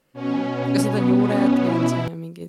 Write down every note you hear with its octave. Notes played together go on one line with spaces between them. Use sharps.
B2 C#4
B2 B3
C#4
B2 E4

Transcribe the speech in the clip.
mm. -hmm. kas need on juured või on see mingi?